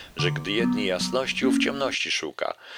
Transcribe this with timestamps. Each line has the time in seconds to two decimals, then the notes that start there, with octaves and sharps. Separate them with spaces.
0.19 D3 D6
0.60 F#3 B3
1.01 F#3
1.42 A#3 C#4